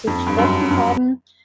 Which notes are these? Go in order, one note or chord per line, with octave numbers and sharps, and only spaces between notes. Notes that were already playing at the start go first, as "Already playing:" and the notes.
F2
G2
F#2
F#2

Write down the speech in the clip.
so gesprochen haben.